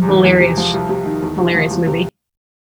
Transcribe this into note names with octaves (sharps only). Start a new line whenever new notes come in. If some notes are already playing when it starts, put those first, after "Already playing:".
Already playing: E2 C3
E3
E2
C3
F3
C2
C3
D#3
E2
C3
F3
E2
C3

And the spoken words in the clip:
hilarious, hilarious movie.